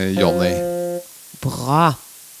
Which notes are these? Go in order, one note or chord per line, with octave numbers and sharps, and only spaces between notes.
F3